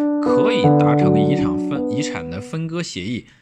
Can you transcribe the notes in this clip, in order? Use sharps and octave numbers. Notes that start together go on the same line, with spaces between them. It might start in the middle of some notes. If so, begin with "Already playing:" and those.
Already playing: D4
B3
D3
F#3
D4
B3